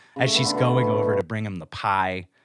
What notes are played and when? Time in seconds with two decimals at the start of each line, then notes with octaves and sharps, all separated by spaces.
0.16 C#3
0.26 A3
0.35 B3
0.45 D3
0.55 B2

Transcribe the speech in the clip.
as she's going over to bring him the pie